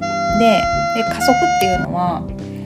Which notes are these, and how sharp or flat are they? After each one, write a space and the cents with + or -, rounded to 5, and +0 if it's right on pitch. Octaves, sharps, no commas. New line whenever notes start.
F5 -30
F5 +45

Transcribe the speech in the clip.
でで加速っていうのは